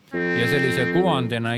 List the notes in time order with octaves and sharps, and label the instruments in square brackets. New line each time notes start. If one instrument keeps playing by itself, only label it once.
[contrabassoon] F2 [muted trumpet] C4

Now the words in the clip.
ja sellise kuvandina